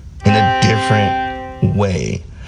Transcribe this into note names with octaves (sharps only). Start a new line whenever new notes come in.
C4 G4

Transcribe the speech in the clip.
in a different way,